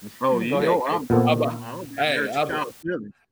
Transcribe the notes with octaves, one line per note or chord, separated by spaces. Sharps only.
A#2 B3 A4 C5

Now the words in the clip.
Oh, you Go know, ahead, I'm, How about- I'm, I'm, Hey, hurt how about- feelings.